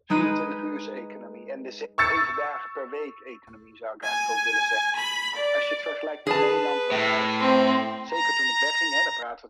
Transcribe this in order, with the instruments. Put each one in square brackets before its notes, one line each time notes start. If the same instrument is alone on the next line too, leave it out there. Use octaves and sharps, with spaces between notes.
[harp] G#3 D#4 B4 D#7
[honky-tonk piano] C#6 E6 A6 C#7
[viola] G#5
B5
D5
[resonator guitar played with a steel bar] G#4 A5 [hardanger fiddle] B4
[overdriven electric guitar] A2
[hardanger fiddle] C4
[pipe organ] A#5